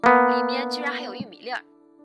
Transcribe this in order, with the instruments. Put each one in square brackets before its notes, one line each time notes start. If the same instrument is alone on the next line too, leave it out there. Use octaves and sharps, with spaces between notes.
[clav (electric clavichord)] A#3 B3